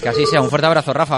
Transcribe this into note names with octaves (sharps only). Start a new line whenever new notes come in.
A#4
A4
G#4